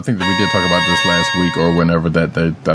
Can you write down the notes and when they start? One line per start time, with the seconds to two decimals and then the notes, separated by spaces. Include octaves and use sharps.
0.20 C#5 A#5